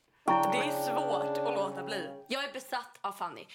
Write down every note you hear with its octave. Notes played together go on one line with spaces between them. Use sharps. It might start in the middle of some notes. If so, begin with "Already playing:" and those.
C#3 D4 E4 G5 A#5 C#6